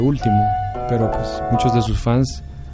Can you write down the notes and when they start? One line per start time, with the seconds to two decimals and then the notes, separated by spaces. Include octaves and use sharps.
0.21 F#5
0.74 B2
1.00 A2
1.12 A5
1.34 F#4
1.54 B3